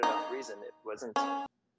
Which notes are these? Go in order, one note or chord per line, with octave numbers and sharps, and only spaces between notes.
D#4
C#4